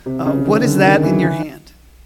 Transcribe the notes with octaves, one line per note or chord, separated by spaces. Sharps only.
C3
C#3
D#3
D3
D#3
E3
E3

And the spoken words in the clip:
uh, What is that in your hand?